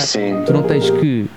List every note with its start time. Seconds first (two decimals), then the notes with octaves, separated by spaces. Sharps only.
0.14 A#2
0.31 D#5
0.48 F3 A#3 A#4
0.64 G#4
0.81 A#2 G4